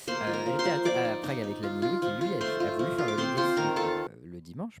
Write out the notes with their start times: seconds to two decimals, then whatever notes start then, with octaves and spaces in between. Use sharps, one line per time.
0.07 A#3 C5 C6
0.27 F3
0.33 A#4 A#5
0.46 F3
0.59 C5 C6
0.65 F3
0.85 F3 D5 D6
1.05 D#4
1.24 D#4
1.43 D#4
1.63 F4
1.82 F4
2.02 F3
2.21 F4
2.41 A3 C5 C6
2.60 F4
2.79 F3
2.98 F4
3.08 D6
3.18 C4 C5 C6
3.37 F4 C5 C6
3.57 D#3 A#4 A#5
3.76 F4 A4 A5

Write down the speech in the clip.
Euh, J'étais à, à Prague avec l'ami Louis qui, lui, a, voulu faire le Legacy euh, le dimanche